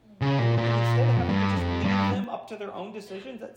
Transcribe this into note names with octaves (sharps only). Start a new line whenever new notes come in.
C#3
A#2
A#2
F2
G2
F2
G2